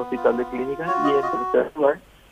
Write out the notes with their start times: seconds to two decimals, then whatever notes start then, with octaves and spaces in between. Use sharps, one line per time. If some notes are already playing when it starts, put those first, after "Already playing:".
Already playing: B3
0.16 F4
0.52 F4
0.87 F#4 C#5
1.04 D#5
1.22 F#4 D#5